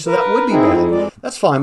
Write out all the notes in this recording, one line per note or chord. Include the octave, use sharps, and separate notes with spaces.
A#4 B4
C4 D#4 E4 G#4
F2
G#3 D5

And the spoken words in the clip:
So that would be bad. That's fine.